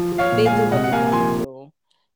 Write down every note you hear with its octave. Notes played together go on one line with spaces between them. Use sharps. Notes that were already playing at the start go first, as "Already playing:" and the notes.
Already playing: F3
F3
C#5 F5
A#2
F5 G#5
G#3
C3 D#5 F#5
F#5
A#3 F5 G#5
F3 G#5 C6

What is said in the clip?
they do what they want to do